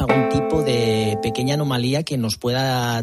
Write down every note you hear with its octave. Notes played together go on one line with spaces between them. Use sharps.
A3 C4